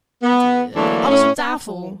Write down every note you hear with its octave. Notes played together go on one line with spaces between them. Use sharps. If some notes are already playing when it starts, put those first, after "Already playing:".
B3
D3 E3 F#3 A3 A#3 D4
A2 C#4